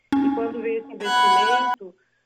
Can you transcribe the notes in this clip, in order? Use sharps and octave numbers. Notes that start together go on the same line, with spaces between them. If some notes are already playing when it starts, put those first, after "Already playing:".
C#4
F#5 B5 F#6 G#6